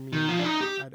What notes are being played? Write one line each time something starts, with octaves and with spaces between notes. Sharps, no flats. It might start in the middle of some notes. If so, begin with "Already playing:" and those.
D#3
F3
D4
D#4
G4